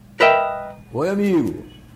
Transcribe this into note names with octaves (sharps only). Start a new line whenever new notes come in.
A#4 B4 D#5 E5 G5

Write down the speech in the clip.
Oi, amigo.